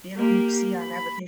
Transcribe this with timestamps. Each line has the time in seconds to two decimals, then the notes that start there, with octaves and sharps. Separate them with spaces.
0.16 A#3 G4
0.81 B5